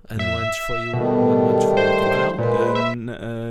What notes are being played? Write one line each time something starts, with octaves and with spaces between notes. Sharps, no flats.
E5
B2 D#3 G3 A3
C5
A#2 G#3 B4 C5
E5